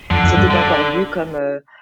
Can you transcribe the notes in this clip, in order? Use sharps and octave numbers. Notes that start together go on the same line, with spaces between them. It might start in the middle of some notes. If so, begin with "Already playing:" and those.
F2 D3
F2
G2
D3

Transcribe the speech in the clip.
C'était encore vu comme euh,